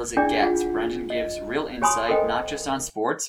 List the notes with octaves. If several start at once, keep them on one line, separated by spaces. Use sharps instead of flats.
D4 E4 G#4 D5 G5
F4 G#4 F#5
D#5
G4 C#5 G#5 B5 C6 D#6
A4 A#4 C5 D#5 G5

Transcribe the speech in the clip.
as it gets, Brendan gives real insight not just on sports